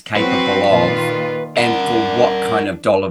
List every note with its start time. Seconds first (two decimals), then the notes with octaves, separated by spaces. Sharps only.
0.16 F#3 C4 F#4 B4
0.70 A#2 D#3 F4
1.57 D4 A#4 F#5